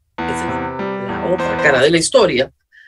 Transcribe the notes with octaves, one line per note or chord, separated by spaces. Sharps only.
E2 B4
C3
G3
E2
E2 C5
B4
C5